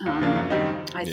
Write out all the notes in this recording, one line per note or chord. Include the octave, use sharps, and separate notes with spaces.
D#2
C#3 F3 A#3 D4
F#2
D#3 G3 C4 D#4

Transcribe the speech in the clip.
Um, I yeah.